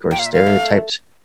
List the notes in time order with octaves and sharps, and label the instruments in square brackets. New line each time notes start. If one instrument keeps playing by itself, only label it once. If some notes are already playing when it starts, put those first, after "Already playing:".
[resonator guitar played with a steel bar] A#2 [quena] G5
[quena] F5
E5
F5
[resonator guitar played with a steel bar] A3